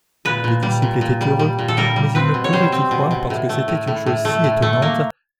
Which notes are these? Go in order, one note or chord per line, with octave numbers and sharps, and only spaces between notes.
A#2 B4
A#2
G3
A#2
A#2
G3
G3
A#2
A4
G3 A#4
G3
C4 B4
B2
C#5
G3 C5
C4
B2
B2
A2
A3
A2
A2
A2
A3
A2
A3
A#3